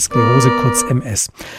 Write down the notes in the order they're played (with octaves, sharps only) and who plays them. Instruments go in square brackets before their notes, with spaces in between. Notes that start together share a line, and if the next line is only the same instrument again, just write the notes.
[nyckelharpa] B3 D5 [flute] A#4